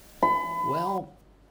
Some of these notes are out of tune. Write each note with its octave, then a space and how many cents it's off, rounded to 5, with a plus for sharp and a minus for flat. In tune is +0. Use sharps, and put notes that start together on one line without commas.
B5 +30